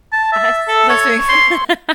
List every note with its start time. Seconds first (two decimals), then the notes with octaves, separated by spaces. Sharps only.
0.13 A5
0.32 E5
0.68 A4
0.90 C#5
1.29 C6